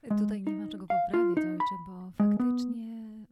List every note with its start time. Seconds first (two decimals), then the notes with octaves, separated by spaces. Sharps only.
0.10 G#3
0.47 D#4
0.90 F5
1.14 F4
1.37 D#4
1.60 B5
2.20 G#3
2.40 B3